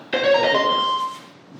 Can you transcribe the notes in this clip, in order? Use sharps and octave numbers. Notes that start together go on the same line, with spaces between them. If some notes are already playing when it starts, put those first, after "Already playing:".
C5
C#5
A#5
D#5
C6